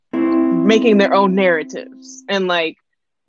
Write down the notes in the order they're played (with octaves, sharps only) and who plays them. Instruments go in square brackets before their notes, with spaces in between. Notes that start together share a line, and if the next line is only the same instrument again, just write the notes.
[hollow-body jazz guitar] C4 E4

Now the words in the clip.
making their own narratives and like